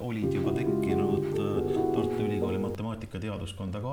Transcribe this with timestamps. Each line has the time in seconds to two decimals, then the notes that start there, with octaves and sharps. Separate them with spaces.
0.22 C#3 F4 G4
0.44 E4 F#4
0.66 G#3 F4 G4
0.89 F#4 G#4
1.10 D3 F4 G4
1.32 G4 A4
1.54 B3 F#4 G#4
1.68 G4
1.76 E4 F#4
1.97 A#2 F#4 G#4
2.19 F#4 G#4
2.41 A#3 G#4 A#4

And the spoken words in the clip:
olid juba tekkinud äh, Tartu Ülikooli matemaatikateaduskondaga